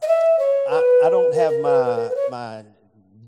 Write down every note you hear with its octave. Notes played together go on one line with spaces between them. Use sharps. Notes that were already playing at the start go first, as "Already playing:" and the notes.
D#5
E5
C#5
B4
A#4
A#4
B4
B4
A#4
B4
C#5